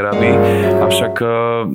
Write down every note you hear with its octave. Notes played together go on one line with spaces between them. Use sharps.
G2 A#2 C#3 F3 G#3 F5 F#5
F#3 E5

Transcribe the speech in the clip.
Arábii, avšak eh,